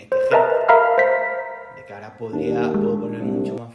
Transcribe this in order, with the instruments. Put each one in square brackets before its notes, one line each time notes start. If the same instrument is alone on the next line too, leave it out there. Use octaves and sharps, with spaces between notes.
[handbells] C5
A#4 B4 D#5 E5 A5 A#5
A#4 E5 F5 A#5 B5 F6
C5 B6
[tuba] D#2 [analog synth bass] D4
[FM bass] G#3
[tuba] C2